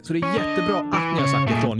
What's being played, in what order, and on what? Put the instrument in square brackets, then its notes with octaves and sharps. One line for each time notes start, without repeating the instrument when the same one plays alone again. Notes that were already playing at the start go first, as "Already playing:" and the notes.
[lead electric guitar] C#4
[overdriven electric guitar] D3 [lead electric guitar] D#5
[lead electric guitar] E3
[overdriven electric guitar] C#3 [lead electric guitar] C#5
[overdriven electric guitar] A#2 [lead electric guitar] A3 G#4